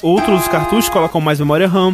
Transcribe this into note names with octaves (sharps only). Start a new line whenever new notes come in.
E4 F4 G#4 G5